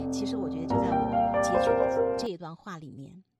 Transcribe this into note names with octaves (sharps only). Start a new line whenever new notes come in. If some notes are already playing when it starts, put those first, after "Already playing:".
Already playing: F1 F2 C3
C2 A#2 A#3 A#5
G5
F5
D5
C5
A#4
C5
A#4